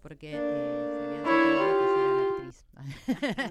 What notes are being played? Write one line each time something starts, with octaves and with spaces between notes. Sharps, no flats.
A3 A#3 D4
E4 C#5
F4 G4